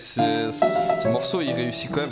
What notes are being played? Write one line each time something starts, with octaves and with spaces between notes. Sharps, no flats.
D3 F5
F#3 E5
F5
E5
C3 C#5
E3 D5
E3